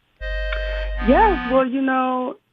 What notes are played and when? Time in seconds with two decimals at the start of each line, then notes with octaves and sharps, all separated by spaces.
0.21 G1 C5 D#5
0.96 F3 B3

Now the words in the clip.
Yes, well, you know,